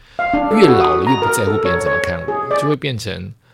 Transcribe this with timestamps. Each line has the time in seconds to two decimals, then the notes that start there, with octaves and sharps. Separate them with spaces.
0.19 F5
0.33 D4
0.51 A4
0.68 F#4
0.81 D#6
1.07 A#5
1.22 A#4
1.47 A4
1.65 C#5
1.86 C#5
2.28 G#4
2.51 D5